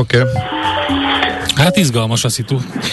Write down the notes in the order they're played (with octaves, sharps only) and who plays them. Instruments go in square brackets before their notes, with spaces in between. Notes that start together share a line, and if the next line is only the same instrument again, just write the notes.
[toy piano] C5
F#5
D#4
A5
D5
C#4
G#5
F#5
C#5